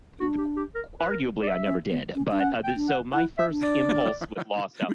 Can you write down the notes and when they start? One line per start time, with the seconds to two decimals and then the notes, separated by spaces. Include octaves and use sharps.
0.20 D4 F#4
0.38 G4
0.56 G4
0.75 A#4
1.00 B4
1.11 A#4
1.43 D5
1.48 E5
1.66 C#4
1.91 B3
2.15 C#4
2.31 D4
2.40 C#4 F#5
2.64 G5
2.76 D4
2.88 F#5
3.13 E4 F#5
3.38 E5
3.50 D4
3.63 D5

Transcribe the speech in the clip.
the, arguably I never did, but uh, the, so my first impulse with law stuff.